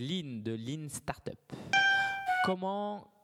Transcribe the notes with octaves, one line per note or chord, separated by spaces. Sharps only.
G5
F#5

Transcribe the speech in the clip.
Lean de Lean Startup. Comment